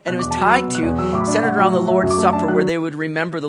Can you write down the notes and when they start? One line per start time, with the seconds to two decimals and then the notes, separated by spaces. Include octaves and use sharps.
0.08 B2 F#6
0.19 E2 D6
0.31 A5
0.38 F#3 B5
0.53 B3 E6
0.67 B2
0.75 F#6
0.83 E2
0.98 F#3 E6
1.13 A2 D6
1.20 B5
1.27 D4
1.43 A2 F#5
1.58 F#3
1.73 A2
1.87 F#3 E5
2.03 F#2
2.11 D6
2.18 A3
2.33 D4 A5
2.48 F#3 F#6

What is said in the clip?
And it was tied to, centered around the Lord's Supper, where they would remember the